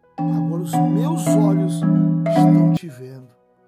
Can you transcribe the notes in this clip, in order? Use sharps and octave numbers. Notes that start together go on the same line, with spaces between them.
E3 B3 D4 G5
E3 B3 D4 F#5
E3 B3 D4 E5
E3 G3 B3 D4
E5
E3 G3 B3 D4 F#5